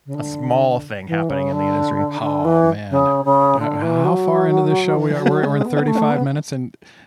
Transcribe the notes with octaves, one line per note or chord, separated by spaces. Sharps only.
C#3
D3
E3
C#3
D3
D3
E3
C#3
C#3
D3
E3
F#3
E3
F#3
G#3
B3
A3
B3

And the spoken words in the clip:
a small thing happening in the industry. Oh man, Uh, how far into this show we are? We're, we're in 35 minutes, and